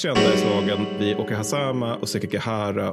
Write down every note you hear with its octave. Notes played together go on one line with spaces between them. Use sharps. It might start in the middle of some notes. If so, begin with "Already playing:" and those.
G#2 F#3 G3 B3 F#4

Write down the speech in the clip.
kända är slagen vid Okahazama och Sekikahara